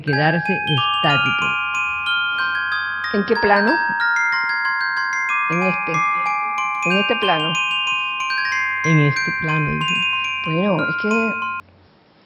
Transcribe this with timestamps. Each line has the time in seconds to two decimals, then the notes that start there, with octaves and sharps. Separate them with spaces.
0.08 G6
0.13 G#5 G#6
0.45 G#5 D#7
0.67 G7
0.77 D6 F7
0.94 F7
1.04 F7
1.09 F6 D#7
1.26 D7
1.42 C6 D#7
1.74 C6 D#7
2.06 F6 G7
2.38 C6 G6
2.55 G#6
2.72 D#6 G#6
3.04 D#6 A#6
3.35 A#5 G#6
3.56 G6
3.68 A#5 G#6
4.00 F6 A#6
4.16 C7
4.32 C6 A#6
4.49 G#6
4.65 C6 G#6
4.81 G6
4.97 C6 G#6
5.13 C7
5.29 D6 D#7
5.52 D7
5.61 G#5 D#7
5.94 D6 C7
6.26 G#5 D7
6.58 C6 D7
6.75 D7
6.83 D#7
6.90 G6 F7
7.23 C6 G7
7.40 F7
7.55 C6 D#7
7.71 F7
7.87 C6 D#7
8.20 C6 D7
8.30 G6
8.38 G#6
8.45 A#6
8.52 C6 C7
8.84 C6 C7
9.16 G6 D7
9.49 C6 D#7
9.81 C6 F7
9.88 D#7
9.96 F7
10.02 D#7
10.13 C6
10.24 D7
10.46 C6
10.79 F6
11.11 C6 D#7
11.42 C6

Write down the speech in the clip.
quedarse estático. ¿En qué plano? En este. En este plano. En este plano, dice. Bueno, es que